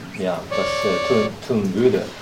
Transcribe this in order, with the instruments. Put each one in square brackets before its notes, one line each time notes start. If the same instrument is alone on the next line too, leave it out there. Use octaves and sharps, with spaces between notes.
[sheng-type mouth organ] C#5 D5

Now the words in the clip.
ja, das äh, tun, tun würde.